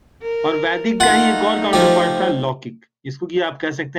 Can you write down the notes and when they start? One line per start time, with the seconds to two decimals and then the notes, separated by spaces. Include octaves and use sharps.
0.23 A#4
1.00 A3 D#4 F4 F#5
1.73 F3 G4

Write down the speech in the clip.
और वैदिक का ही एक और काउंटर पार्ट था लौकिक। जिसको कि आप कह सकते